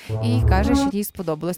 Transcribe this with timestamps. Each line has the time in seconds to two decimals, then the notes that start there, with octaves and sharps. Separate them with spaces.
0.09 A2
0.42 C#2
0.65 C#4